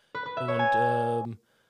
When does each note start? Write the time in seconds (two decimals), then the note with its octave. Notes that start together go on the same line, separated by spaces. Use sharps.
0.15 B4
0.26 B4
0.37 E5
0.48 C#5
0.59 G#5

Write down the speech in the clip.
und ähm,